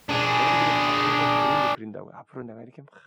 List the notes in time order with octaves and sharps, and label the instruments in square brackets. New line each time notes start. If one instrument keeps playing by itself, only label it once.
[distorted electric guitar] D4 G#4